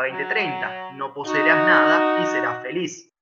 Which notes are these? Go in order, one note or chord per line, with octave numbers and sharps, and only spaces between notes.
F#3
D#4 F#4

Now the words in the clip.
2030? No poseerás nada y serás feliz.